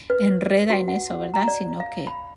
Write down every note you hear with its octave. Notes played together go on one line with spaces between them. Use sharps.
B4
F#4
F#5
A#5
D5
F5
B5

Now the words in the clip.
enreda en eso, ¿verdad? Sino que